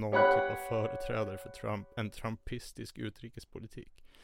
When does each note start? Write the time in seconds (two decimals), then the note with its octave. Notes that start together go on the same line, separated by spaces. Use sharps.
0.12 G4 C#5 F#5 B5 F#6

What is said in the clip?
någon typ av företrädare för Trump, en trumpistisk utrikespolitik.